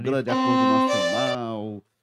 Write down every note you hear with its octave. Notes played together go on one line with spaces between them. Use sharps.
C4
D5